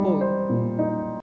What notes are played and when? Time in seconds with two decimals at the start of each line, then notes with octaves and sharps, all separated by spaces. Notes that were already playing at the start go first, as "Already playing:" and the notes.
Already playing: G3 D#4
0.21 C5
0.49 A#2
0.79 D#4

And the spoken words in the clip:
போகுது.